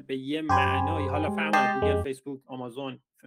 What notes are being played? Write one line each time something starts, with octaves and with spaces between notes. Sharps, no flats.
F#2 G4 C5 G#5 B5
G#3
G4 D#5 A5 C6
F2 G#3